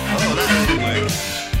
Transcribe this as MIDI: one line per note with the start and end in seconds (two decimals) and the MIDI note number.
0.06 0.15 56
0.20 0.35 57
0.35 0.45 68
0.48 0.64 56
0.67 0.77 64
0.79 0.90 77
0.94 1.06 68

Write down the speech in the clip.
Oh, that ain't working.